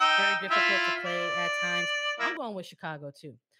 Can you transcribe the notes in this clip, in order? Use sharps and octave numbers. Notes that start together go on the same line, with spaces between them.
D#4 G5 E6
E4 F4 E5
D5
A#3 E4